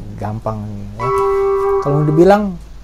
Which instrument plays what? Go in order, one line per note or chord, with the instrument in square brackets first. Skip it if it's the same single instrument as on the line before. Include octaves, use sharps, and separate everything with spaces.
[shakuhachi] G4 [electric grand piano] B5 C#6 E6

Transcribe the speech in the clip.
Gampang ya. Kalau dibilang